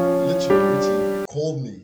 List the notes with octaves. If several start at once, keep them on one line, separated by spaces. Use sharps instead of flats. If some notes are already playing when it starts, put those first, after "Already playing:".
Already playing: F3 C#4 F4
G3 D4 G4